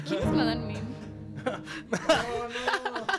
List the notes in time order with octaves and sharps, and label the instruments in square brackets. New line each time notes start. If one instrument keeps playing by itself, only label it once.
[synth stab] D2 G#2 D#3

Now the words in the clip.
¿Quién es Madame Mim? No, no.